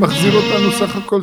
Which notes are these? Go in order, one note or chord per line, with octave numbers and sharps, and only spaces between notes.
C#4
E3
C3
A#3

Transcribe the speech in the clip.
מחזיר אותנו סך הכל